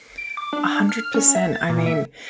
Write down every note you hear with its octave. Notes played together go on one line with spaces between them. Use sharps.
D7
D6
D4
F6
C#4
E5
A6
A#2
E5